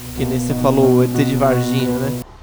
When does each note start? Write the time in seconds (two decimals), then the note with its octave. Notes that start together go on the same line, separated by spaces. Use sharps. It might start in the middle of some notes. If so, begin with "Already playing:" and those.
Already playing: B2 B3
0.18 B2 A#3
0.50 B2 D#4
0.83 B2 C#4
1.15 B2 F#4
1.47 B2 F#4
1.80 A#2 B4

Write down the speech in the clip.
Que nem você falou, o ET de Varginha, né?